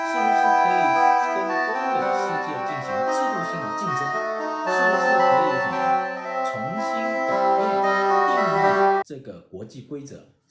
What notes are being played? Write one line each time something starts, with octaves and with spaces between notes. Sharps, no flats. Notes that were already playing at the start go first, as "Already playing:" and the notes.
Already playing: E4 G5
B3
E4
E4
B3
B3
F#4 A5
C4 G5
G3 F#5
F#4 A5
G5
F#4
E5
C4
C5
D#4 D#5
A3
D#4
F#4
A3
D#4
F#3 A5
C4 A5
F#3 B5
F#3 A5
C4 G5
C4 A5
D#5
C4 E5
C4
E4
C4
G3
G3
G3 D#5
F#4
G3 E5
F#4
G3 G4